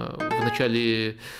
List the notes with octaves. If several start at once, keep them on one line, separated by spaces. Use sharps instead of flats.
D#4
A4
G#4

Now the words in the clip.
в начале